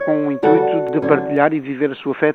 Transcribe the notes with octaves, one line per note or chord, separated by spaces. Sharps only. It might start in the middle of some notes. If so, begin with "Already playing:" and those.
Already playing: C#5
E2 C#3 G3 F#4 A4
E2 D3 F#3 C#4